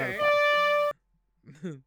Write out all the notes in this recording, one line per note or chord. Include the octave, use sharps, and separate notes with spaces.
D5